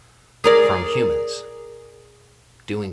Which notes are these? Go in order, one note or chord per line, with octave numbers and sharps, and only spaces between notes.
G#4 A#4 D5